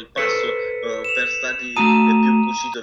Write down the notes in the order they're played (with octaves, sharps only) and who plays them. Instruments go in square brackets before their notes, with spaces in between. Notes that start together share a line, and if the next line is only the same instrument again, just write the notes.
[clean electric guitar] A4 B4 C5 [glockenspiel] B6 C#7
[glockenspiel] E7 F7
[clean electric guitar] A3 F#4 A5 [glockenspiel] A#5 D#6 D#7